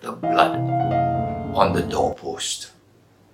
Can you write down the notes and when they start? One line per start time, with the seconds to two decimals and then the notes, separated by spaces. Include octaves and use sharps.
0.23 E3 D#5 F5
0.54 C3
0.68 F5
0.80 F#1 F#5
0.91 D#5 F5
1.15 D2
1.45 C#3
1.75 D2